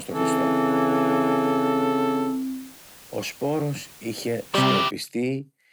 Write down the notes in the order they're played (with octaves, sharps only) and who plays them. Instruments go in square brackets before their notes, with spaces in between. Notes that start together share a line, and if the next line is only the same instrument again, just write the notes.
[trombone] C#3 [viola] E3 [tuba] C4 [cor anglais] A4
[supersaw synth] C3 G3 [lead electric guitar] E4 G4